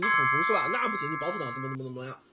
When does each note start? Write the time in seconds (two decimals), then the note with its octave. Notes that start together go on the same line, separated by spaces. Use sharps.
0.02 C6 D6 E6 G#6 C7 C#7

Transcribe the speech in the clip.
你恐同是吧？那不行，你保守党怎么怎么怎么样？